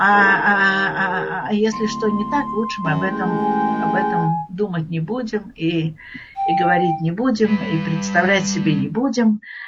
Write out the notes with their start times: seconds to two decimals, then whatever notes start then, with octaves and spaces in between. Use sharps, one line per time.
0.12 C#2 A2 C#3 A#3 D#4 A4
0.44 D#2
1.72 D1 C6
2.84 F#2
3.06 A1 G#3 G5
3.37 G#5
6.36 G5
7.44 G3 B4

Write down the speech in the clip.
а, а, а если что не так, лучше мы об этом, об этом думать не будем и, и говорить не будем, и представлять себе не будем.